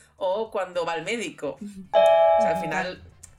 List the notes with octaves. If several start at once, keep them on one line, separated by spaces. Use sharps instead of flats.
D5 E5 G#5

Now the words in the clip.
o cuando va al médico. O sea, al final,